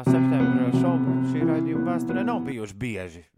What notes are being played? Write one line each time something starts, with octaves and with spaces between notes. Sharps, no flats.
C3
B3
C3
C3
E3
B3
B3